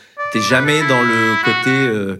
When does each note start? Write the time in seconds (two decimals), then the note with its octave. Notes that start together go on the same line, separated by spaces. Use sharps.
0.18 D5
0.34 D5
0.50 B4
0.66 A4
0.81 E4
1.44 F#4
1.64 F#4